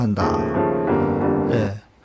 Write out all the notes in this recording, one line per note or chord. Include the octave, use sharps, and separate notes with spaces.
D#2 C#3 F3 A3
D#2 C#3 F3 A3
G1 F2 D3 G3 A#3
G1 F2 D3 G3 A#3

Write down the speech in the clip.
한다. 예.